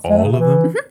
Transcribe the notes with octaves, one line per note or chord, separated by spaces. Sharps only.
G#3
A3
C#3
C3
E3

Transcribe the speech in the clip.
to all of them?